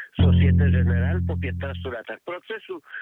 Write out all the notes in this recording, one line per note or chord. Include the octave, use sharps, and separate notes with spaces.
F2 C3